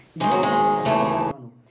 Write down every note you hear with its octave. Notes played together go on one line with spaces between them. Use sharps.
G#2 D#3 G#3
F#3
G#3
D#2 C#3 E3 A3